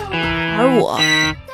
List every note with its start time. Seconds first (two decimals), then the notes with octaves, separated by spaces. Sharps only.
0.13 E3
0.99 D#3 B6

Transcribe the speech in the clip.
而我